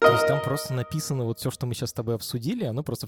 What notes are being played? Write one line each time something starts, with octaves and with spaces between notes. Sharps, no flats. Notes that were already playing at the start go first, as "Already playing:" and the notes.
A#4 D#5